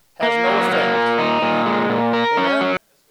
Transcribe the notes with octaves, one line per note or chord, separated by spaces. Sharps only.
A#3
F#3
A#3
A#2
D#4
A#2
G#3
A#2
A#4
C#4
F#3